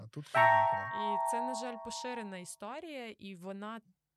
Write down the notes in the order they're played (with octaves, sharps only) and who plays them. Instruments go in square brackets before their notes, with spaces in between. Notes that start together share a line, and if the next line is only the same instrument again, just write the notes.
[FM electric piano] E5 G5 A5 A#5 C#6